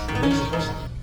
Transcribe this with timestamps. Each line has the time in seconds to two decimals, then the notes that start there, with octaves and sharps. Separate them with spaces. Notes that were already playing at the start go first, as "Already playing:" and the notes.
Already playing: G#2
0.08 D#3
0.15 B3
0.23 C#4
0.31 D#3
0.53 G#2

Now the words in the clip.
¿Y tienes esposa?